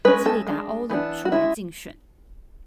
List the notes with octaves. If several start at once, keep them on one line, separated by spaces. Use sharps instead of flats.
G#3 C#4 B4
A4
G#3 D4
E3 B3 D4
F#4
G#3 C#4 E4